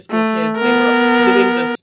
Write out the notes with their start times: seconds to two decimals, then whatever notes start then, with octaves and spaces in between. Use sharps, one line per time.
0.11 A3
0.58 B3 A#4